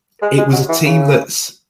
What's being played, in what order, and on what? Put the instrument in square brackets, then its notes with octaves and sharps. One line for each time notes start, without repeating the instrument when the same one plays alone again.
[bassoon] G#3
G#3
F#3
E3
C#3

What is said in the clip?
it was a team that's.